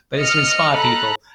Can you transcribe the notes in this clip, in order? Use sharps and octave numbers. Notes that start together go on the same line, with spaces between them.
D#5 F6 C#7
A4 A#5 B5 F#6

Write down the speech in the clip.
but it's to inspire people